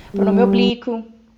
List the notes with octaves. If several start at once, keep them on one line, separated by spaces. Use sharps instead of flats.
G3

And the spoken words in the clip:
Pronome oblíquo,